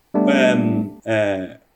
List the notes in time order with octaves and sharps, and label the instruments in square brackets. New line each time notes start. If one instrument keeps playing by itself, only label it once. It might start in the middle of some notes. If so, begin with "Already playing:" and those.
[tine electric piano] G3 A3 B3 D4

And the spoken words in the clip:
Ahm, ah,